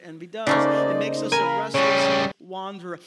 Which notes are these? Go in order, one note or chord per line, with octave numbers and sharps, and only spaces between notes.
C#3 A3 A#3 D#4 C5 D5 D#5
A#4 F5 G#5 B5
C#3 G3 C#5 D#7